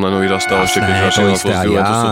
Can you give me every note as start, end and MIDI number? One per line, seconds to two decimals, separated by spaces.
0.10 1.53 62
0.10 1.53 65
0.10 1.53 78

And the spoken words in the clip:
na ňu vyrastal ešte keď začínal svoj ja.